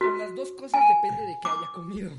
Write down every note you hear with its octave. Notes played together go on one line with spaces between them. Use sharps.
F#4
G#5
D6